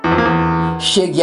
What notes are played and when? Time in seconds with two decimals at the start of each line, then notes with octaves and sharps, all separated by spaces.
0.04 E2
0.11 F2
0.18 A#3
0.25 E2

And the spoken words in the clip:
chegue